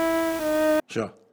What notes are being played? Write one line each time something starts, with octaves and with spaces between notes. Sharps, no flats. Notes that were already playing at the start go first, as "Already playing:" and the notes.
Already playing: E4
D#4